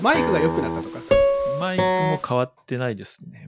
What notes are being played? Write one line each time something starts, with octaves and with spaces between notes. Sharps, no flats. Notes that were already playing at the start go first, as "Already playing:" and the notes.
E2
C#5
F#3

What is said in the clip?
マイクが良くなったとか。マイクも変わってないですね。